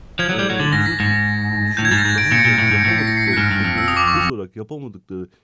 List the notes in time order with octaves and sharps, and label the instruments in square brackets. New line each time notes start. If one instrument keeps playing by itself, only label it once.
[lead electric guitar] F3 [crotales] G#6
[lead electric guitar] F#3
G3
F#3
[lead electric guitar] D3 [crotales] A6
[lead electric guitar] G#2 [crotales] A#6
[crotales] B6
[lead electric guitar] G#2 [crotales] B6
[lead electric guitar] A2 [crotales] G6
[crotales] G#6
[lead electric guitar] G#2 [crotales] A6
[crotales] A#6
[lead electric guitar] G#2
[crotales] D7
[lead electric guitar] A#2 [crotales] C#7
[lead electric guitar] A#2 [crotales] D7
[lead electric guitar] A2 [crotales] C#7
[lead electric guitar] G#2 [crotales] D7
[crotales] C#7
[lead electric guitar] A2 [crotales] C7
[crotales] B6
A#6
C7
B6
F#6
[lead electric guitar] G#2 [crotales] F6
[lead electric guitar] G2
F2
[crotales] E6
D#6
D6
C#6